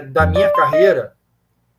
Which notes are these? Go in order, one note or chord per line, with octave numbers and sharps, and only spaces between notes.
F2
D5
C6
D#5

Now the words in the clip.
da minha carreira,